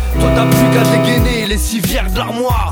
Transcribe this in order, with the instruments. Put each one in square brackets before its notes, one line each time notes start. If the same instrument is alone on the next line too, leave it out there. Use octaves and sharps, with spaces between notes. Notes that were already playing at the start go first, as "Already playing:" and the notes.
[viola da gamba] C3 E3 G#4